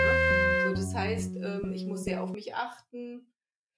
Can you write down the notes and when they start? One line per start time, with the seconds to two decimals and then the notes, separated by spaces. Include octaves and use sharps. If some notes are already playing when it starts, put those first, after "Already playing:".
Already playing: E2 C5
0.31 F#3
0.75 F#2
1.18 F#3
1.63 F#3
2.07 F#3